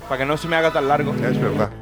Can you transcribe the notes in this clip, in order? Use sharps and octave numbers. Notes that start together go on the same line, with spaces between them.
B5 D#6 E6 F#6 A6
B2 D3 G#3 B3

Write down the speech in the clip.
Para que no se me haga tan largo. Es verdad.